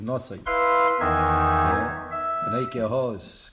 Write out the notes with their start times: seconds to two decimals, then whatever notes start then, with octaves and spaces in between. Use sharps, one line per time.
0.46 E4 B4 F5 C6
1.00 E2 D#3 E3 D#4 E5 G#6
2.11 E5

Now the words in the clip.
נוסי. בני כהוס